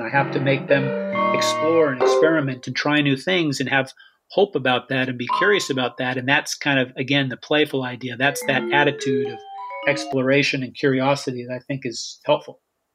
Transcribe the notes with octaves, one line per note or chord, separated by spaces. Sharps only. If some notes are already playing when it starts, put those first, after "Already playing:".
C#3 E3 F#3
G3 A#4 B4
A#2 D#4 C#6 C7
G4 C5
B5 C6 D#6
B4
A3
F4
A4
G#4
G5
B5
C#5
D#4
F5